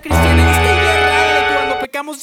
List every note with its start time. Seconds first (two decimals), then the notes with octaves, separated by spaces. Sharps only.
0.11 E2 D3 G#4 F#5